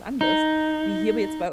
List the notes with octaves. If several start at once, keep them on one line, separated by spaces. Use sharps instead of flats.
D#4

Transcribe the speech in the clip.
anders, wie hier jetzt bei